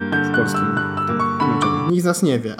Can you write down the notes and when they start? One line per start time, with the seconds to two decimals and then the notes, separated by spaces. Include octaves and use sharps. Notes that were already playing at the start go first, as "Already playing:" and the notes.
Already playing: G2 A#3 G6
0.12 D3 G6
0.34 F#6
0.44 G2
0.54 E6
0.76 G2 F#6
0.97 E6
1.09 A#3
1.19 C#6
1.40 D3 B5
1.62 D6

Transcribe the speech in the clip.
w polskim tym tłumaczeniu. Nikt z nas nie wie.